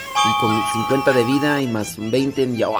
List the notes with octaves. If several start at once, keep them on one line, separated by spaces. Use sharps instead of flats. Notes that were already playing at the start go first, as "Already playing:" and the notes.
G#5 C#6 D#6 D7 G7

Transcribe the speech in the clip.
Y con 50 de vida y más 20 en ya.